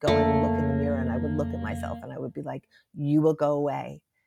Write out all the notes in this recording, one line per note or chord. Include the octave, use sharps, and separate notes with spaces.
F2 C#3 A3 A#3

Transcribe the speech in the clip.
go and look in the mirror and I would look at myself and I would be like, you will go away.